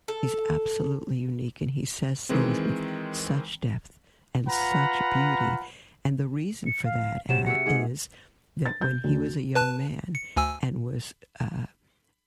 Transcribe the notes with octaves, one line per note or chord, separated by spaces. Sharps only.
A4
D#3 E3 G#3 C4
F4 B4 F#5 A#5 B5
C#7
F5
C3 F#3 E7
F#4 G#4 E5 C#7
G#2 G#4
A6
G6
D2
B4 A5 F#6
C#7
D2 G#5 E6